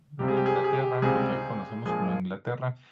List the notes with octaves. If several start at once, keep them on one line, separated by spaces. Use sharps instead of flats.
C#2 C3 G3 C4 G4
G#4
G4
G#4
G4
G#4
G4
C#2 C3 G3 C4 G#4
A#1 A#2 F3 G#3 G#4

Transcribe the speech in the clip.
Inglaterra, lo que hoy conocemos como Inglaterra,